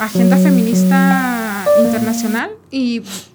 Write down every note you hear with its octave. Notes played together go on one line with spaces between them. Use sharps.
F#3
F#3
G5
D5
A#3